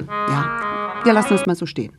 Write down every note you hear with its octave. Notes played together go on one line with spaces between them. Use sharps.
G#3
A#3
G#3
F#3
G#3
A#3
B3
C#4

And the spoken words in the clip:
Ja, wir lassen es mal so stehen.